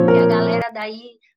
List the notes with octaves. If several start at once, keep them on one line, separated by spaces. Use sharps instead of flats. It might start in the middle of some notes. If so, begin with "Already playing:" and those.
Already playing: A#2 F3 C4 C5 C#5
A#4